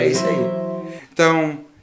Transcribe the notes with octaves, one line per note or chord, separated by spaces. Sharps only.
E3 F#3 E4 C5 E5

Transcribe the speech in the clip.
É né? isso aí. Então,